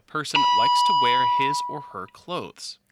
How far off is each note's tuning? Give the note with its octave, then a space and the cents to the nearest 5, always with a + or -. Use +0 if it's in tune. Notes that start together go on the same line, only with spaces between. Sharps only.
B5 -15